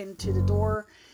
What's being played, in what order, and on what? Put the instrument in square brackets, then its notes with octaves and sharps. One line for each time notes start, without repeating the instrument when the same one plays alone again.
[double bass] F#1